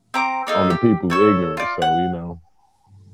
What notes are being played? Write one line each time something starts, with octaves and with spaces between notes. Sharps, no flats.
C4 A#5 D6
A#3 D#4 A4
G4
A4 C#5 E6
F4 D5
F#5